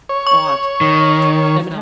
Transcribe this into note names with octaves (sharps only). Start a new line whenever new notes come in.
C#5
C#6
D#3